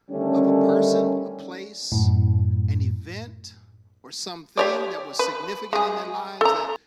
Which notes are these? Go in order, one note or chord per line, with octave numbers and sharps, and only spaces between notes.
D3 D#3 G3 A3 C#4
F#2 A2
G4 C#5 D5
B4
G#3 G#4
A4 A#5